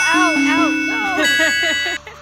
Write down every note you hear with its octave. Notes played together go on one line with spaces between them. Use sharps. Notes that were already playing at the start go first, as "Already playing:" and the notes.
Already playing: F#6 C#7 E7
D#4
C#4
D#4
G#6 B6 F#7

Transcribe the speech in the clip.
Out, out, go.